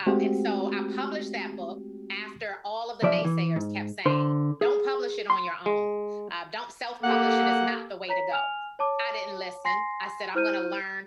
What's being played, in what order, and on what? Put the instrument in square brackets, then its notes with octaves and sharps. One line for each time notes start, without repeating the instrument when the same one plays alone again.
[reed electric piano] G#3 A3 C4 F#4 G4
[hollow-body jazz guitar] B1 F3 D5 E5
E3
G#2
D3 C5 C6
G#4
C6
[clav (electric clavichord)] G#3
[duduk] A#3 [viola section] G4 A4 [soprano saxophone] F#5
[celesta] C#5 A#5 B6
G#5 F6 F7
C#5 A5 D6
G#5 C6 A#6 C7
E4 C5 F6 G6 D#7